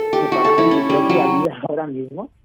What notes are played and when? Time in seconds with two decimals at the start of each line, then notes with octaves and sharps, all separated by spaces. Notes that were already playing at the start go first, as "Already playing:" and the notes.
Already playing: A4
0.13 G4
0.32 F#4
0.45 A4
0.58 E4
0.71 C#4
0.90 G3
1.10 F#3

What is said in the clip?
separar mi propia vida ahora mismo